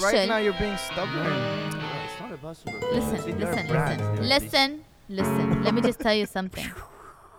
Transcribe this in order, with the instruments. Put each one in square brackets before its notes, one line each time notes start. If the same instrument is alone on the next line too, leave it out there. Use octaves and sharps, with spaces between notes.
[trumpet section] C4 E4 B4 [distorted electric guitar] A#4
[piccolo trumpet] G5
[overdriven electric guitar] D#3 [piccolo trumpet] F#6
[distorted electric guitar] D2 G2 [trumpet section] D5
[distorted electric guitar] F#3 [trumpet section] B3 C4 A4
[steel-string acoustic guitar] F5
B4
D2
E5
F#2
F5
D#3
G5
G#2
D2
[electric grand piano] F#2 C#3 A3